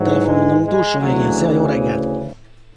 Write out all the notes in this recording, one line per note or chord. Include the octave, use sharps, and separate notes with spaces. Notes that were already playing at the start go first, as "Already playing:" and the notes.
Already playing: G#2 E3 F#3
G#3
G#3
D2 C#3 E3 F#3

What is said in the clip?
telefonvonalunk túlsó végén. Szia, jó reggelt!